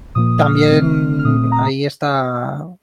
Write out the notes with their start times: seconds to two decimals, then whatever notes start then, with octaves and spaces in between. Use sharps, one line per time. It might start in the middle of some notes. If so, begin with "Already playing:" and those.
0.15 A#2 F3 A#3 D#6
0.42 F6
0.70 C#3 A3 C4
1.19 F6
1.25 A#2 A3 C4 D#6
1.52 A#5